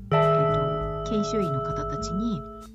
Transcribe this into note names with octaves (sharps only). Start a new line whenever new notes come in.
D#3 G#4 D5 E5 A5 E6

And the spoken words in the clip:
えっ、ー、と、研修医の方たちに